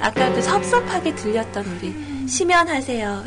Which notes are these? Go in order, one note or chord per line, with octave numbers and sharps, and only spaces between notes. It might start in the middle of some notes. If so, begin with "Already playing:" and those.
D3 F#3 G3 C4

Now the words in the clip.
아까 그 섭섭하게 들렸던 우리 심연하세요